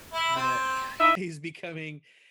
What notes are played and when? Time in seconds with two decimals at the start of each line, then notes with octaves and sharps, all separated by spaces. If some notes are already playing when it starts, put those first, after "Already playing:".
0.13 E4
0.36 C4
1.00 D#4 E4 E5